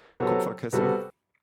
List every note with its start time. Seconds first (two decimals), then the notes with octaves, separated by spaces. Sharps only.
0.20 C3 F#3 B3 F#4 A4
0.73 C3 G3 B3 F#4 A4